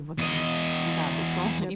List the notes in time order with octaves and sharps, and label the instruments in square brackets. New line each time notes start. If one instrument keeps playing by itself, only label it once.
[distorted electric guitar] E2 D#5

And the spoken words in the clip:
водолей. Да, вообще, то есть он и